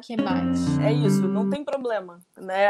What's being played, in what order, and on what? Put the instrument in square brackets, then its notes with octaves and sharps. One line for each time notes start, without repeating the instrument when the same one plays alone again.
[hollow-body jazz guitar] C#4
F2 C4
D3
G3